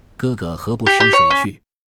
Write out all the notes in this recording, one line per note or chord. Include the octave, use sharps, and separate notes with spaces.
G4
G4
C#5
C#4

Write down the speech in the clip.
：“哥哥何不使水去？”